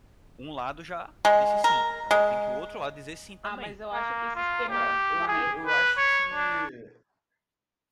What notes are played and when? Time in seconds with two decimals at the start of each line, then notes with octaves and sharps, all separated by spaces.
1.25 G#3
1.64 A#4
2.11 G#3
3.93 A#3
4.35 F4
4.69 G4
5.28 G#4
5.67 B4
5.97 C#5
6.34 D4